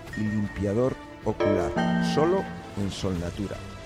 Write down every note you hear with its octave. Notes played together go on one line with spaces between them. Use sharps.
A#6
F4 A4 D5 D#5
F3 A#3 G5 G6 A#6 G7